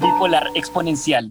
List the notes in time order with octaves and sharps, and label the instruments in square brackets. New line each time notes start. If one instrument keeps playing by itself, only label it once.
[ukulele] D4 B4 A5 A#5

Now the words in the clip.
bipolar exponencial.